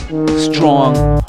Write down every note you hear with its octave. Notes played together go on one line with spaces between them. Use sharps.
D#3
D3